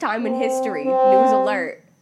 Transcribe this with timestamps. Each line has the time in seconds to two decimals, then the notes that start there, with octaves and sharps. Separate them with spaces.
0.22 C4
0.85 C4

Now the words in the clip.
time in history. News alert.